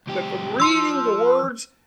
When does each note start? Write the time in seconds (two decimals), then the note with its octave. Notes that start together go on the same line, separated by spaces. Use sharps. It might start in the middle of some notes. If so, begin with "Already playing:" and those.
0.07 C#2 G4
0.60 F3 C6 E6